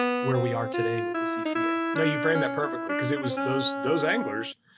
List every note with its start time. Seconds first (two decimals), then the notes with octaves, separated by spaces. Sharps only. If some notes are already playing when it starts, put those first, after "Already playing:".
Already playing: B3
0.34 C4
0.73 F4
1.14 E4
1.45 D#4
1.55 E4
1.95 D4
2.34 C#4
2.62 E4
2.89 D4
3.16 D4
3.23 C#4
3.29 C4
3.36 C#4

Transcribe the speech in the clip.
where we are today with the CCA. No, you framed that perfectly because it was those those anglers.